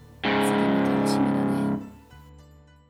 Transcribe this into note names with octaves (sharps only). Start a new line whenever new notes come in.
G#2 C#3